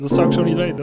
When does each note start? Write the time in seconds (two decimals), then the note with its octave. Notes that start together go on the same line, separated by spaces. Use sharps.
0.10 C#3 F3 A3 C4 F4